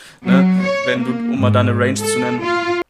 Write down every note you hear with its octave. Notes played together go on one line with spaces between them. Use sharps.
F#3
C#5
A#3
G#2
A4
F4